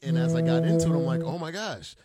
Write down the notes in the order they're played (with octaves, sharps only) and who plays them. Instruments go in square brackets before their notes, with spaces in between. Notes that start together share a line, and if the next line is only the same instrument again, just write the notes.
[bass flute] E3